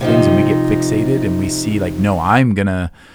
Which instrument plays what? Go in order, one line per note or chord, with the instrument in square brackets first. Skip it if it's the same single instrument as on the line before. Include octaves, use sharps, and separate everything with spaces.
[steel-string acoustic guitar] C3 F3 D#4